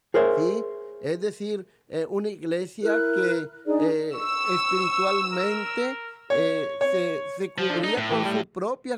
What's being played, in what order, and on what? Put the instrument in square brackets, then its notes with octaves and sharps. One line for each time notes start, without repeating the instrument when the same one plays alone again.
[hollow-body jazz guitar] G#4 A#4 C5 C#5 E5
[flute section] E4 F#6 [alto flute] A#4
[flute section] D4 G#4 D5 [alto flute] D#4
[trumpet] C#6 [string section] E6
[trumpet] A#4
[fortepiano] C#5
C#5
[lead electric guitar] F3
[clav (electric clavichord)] D4 A4
[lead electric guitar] D#4
A2
[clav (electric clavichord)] E3 G4
G3